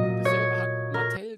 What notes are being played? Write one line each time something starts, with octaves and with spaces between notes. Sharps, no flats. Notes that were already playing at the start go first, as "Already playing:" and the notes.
Already playing: A#2 F#3 A#3 D#5
C#5
A#4